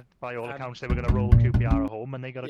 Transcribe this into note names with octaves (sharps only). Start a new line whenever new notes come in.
D#2
G#2
A#2
A#2
C#4